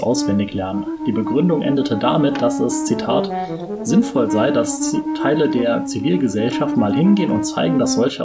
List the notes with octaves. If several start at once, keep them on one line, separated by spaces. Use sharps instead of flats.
D4
D#4
E4
D#4
E4
D#4
D4
C#4
D4
D4
C#4
D#4
D4
C#4
D#4
A3
G3
F#3
E3
F3
G#3
A3
A#3
C#4
D4
D#4
D4
C#4
D4
D#4
D#4
E4
D#4
D#4
C4
C#4
C#4
D4
D4
C#4
D#4
D4
C#4
C#4
E4
D#4
D#4
C4
C4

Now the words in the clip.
Auswendiglernen. Die Begründung endete damit, dass es, Zitat, sinnvoll sei, dass Teile der Zivilgesellschaft mal hingehen und zeigen, dass solche